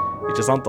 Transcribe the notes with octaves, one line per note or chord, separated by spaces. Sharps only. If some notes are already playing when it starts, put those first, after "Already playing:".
Already playing: C#6
G#4